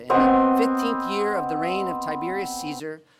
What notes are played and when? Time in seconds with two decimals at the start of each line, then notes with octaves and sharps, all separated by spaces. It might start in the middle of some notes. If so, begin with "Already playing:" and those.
0.10 B3 C4 D#5 G#5